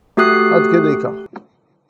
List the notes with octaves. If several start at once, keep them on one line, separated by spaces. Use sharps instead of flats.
A3 F#4 G4 D#6 F#6 C7